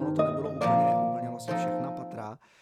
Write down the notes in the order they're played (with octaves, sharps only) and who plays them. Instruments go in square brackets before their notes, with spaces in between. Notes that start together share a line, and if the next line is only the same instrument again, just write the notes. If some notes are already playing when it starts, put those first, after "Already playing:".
Already playing: [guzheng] G2 D#3 G3 C4
[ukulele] D#5
D#5
[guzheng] A#2 F3 A#3 [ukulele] D5
[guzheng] F3 C4 D#4 A4 D#5 [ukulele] C5